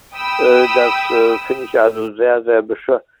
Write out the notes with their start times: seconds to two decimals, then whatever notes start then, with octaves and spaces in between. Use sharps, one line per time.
0.15 G5 B5 D#6 E6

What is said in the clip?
Äh, das äh, finde ich also sehr, sehr bescheuert.